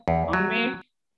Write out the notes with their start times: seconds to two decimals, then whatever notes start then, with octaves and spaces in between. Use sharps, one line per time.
0.08 E2
0.33 F#3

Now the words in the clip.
අම්මේ